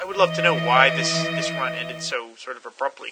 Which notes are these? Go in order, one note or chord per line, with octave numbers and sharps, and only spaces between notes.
E3 D#5